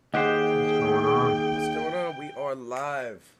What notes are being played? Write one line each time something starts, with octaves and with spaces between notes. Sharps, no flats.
D#2 G4 G#4 C5 D#5 F#5 G5 F#6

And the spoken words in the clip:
What's going on? What's going on? We are live